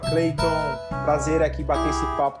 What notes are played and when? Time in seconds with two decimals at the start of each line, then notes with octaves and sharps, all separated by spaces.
0.03 B2 D3 E5 A5
0.38 A1 A2 A#4 B4 E5 A5
0.91 C2 C#4 D4
1.74 E4 G4 G#4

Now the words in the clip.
Cleiton. Prazer aqui bater esse papo